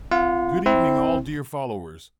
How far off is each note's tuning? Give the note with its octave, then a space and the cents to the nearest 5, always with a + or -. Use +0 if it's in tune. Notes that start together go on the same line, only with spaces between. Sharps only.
C4 -20 F4 -20 F#5 -45
C4 +0 E4 -15